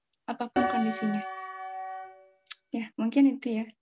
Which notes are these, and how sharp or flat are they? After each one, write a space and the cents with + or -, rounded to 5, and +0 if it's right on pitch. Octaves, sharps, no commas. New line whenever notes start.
F#4 +30 D5 -40 F#5 +15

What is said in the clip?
apa pun kondisinya. Ya, mungkin itu ya